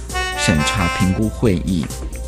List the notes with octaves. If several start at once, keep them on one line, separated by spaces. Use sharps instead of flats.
F#4
D4
C4
C4